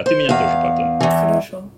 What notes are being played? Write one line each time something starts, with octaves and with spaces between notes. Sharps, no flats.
C5
E2 F5
E2 E3